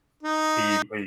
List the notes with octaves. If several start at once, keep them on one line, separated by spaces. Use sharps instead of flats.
D#4